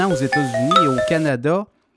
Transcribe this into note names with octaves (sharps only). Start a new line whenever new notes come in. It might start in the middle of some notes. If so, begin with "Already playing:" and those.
Already playing: G4
C5
G5 A6
E5
D#6
C5 E6
D#5